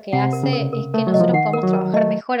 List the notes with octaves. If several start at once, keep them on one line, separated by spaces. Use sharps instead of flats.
C3 F#5
A#4
C#3
A#4
A#4
A3 A#4
F#3
D#5
F3
D#3 F#5
A#4
F#3
A#4
A3 D#5